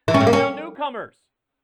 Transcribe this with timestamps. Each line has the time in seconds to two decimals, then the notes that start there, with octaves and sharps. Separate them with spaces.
0.08 E3
0.14 C#4
0.20 A2
0.27 A#3
0.33 C#4